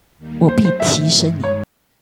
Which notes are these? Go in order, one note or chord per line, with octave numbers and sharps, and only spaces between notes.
D#2 D#3 G3 A#3
F#3 A3 C#4 C5
C5
G#2 E3 A3 E5
G2 D#3 G#3
C#5